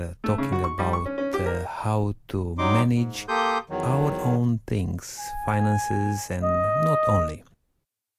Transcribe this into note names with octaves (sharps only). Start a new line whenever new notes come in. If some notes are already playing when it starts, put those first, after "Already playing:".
A3
C#3
F#4
C#6
G3
C#6
C#4
C#4
G4
A#4
F#3 G3 D#4 C6 D6
G#2
A#3 G4 A4 C6 D#6 G6
E2 D#3 F#3
G#5
D#5